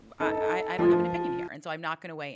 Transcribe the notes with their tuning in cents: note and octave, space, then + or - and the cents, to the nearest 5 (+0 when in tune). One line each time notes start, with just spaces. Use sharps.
D#4 +25 A4 +0
F3 +0 F4 +0